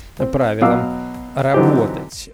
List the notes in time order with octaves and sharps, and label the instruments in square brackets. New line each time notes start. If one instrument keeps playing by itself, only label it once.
[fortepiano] C4
B2 F#3 F5 D6 E6
D3 E3 F#3 C4 D#4 G4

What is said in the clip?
правилам работать.